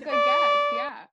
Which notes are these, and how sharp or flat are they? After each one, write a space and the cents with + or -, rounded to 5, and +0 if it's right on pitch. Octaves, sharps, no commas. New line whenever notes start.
D5 -20